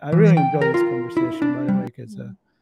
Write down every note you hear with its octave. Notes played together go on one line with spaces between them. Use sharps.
E3
G5
A#4
F4
E4
D4
G3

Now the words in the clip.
I really enjoy this conversation by the way because uh,